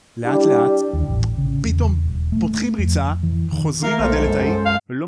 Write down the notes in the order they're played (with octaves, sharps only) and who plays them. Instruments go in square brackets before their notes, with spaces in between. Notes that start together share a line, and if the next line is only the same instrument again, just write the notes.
[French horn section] G3 D4 E4 G4
[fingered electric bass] D#2
A1
C#3
E2
D#1
A3
F2
E3
D#3
[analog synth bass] A#3 [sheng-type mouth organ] A#4 F5 [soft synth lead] E5
[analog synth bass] B1 [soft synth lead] A3 [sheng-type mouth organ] A4 C5
[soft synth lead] G#3
[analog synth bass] F#2
[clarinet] F5